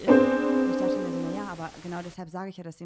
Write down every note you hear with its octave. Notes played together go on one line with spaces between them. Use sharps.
B3 C4 D4 G#4 C5